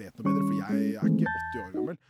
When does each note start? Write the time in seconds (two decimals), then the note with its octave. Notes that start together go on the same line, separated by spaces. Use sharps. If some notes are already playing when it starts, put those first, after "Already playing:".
0.24 D#3 G3 C#4 C#6
0.69 G#3 C#4
1.02 D#3 E3 G#3 A3 C4
1.26 E2 A5 G6 A6
1.74 D#4 F#4